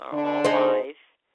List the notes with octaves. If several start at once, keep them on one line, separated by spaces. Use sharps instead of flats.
D3 D4
D#4 G#4 C5